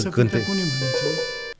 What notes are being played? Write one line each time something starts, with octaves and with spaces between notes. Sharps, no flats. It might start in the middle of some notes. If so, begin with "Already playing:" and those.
Already playing: G4
D5
C5
B4
A#4
B4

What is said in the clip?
să, cânte. cânte cu nimeni, înțelegi?